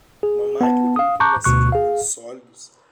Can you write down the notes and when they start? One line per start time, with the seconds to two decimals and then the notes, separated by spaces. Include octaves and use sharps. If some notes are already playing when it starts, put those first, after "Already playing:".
0.23 G#4
0.61 B3 A5
0.96 F5 D#6
1.20 A5 A#5 C#6 D6 F#6 G6
1.44 D2 B2 C#6 F#6
1.72 G#4 F5